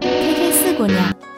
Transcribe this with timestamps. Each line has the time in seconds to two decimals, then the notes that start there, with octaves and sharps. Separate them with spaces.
0.02 B3 D4 D#4 F#4
0.89 G2 A#4